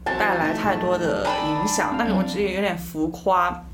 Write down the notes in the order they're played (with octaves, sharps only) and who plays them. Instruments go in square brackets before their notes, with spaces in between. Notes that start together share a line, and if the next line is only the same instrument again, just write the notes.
[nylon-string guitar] E3 F#3 C4 [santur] A5
[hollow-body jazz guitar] B1 [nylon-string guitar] A3 D#4
[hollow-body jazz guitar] G#2 B2 F#3
[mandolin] D4 B5 E6 [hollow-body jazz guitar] D#4 G5 A#5 [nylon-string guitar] G#5
[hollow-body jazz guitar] C4 F5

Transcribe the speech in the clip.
带来太多的影响，但是我觉得有点浮夸。